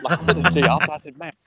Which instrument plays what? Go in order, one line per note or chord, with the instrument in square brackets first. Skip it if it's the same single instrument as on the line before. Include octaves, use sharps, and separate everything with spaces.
[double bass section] E2 E3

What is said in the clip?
Like I said to G after, I said, "Man,